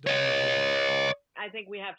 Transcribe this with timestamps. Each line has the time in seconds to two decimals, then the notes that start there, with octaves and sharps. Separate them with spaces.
0.07 C#5 D#5